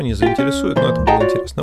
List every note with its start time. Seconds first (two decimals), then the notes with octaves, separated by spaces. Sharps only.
0.22 F4 G4
0.38 C#4
0.76 A#2 E3 C5
1.07 G#4 D#5 F#5 G5 A5 A#5
1.20 F4 F#4 C#5 D5